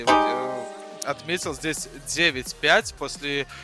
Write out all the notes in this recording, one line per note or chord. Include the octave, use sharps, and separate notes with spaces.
G3 G#3 D#4 G4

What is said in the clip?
И вот э, отметил здесь 9-5 после